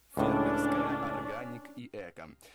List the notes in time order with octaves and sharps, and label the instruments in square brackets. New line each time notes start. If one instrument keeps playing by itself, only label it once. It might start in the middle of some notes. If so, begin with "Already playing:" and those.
[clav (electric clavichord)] C#2 A2 [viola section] C#4 D4 D5